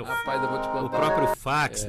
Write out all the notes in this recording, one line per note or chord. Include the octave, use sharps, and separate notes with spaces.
A#4
G#3 C4 D#4
G#3 D#4 F#4 C5
C#5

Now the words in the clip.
O, Rapaz, eu vou te contar. O próprio fax, é.